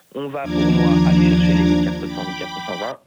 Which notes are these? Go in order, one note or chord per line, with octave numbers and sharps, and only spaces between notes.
D#2 F3 D4 A#5 D6 G#6
G5 B5 D6